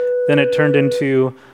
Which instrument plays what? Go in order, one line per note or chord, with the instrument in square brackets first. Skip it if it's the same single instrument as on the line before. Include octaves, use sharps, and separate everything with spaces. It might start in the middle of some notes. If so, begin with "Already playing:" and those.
Already playing: [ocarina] B4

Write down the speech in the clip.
Then it turned into